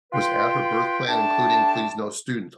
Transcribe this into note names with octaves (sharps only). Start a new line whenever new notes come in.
F4 B4 G5 C6
G3 A3 D4 G5 A5